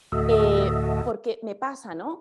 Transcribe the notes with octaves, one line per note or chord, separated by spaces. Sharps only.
D2 A2 F#4 A4 D#5 E5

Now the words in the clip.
Eh, porque me pasa, ¿no?